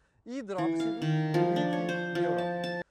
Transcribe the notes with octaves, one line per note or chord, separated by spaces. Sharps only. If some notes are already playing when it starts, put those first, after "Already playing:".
E3
F5
D#3
F3
D4
C#5
C5
F3
A5
A5